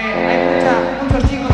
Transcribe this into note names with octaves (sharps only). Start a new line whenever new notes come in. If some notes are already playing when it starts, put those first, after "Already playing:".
F2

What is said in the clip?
hay muchos chicos